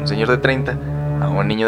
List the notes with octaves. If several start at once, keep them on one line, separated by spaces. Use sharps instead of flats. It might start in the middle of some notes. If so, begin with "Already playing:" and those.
Already playing: D2 D3
C#3
D3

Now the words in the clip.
un señor de 30, a un niño